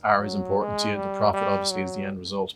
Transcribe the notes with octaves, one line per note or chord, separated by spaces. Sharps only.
F#3
G#3
G3
G3
F#3